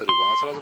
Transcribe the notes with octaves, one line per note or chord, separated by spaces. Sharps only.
C6